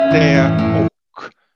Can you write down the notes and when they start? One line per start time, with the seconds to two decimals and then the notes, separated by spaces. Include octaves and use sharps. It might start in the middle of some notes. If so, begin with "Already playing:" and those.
Already playing: C#4 E5
0.11 E3
0.35 A2
0.59 A2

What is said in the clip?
det och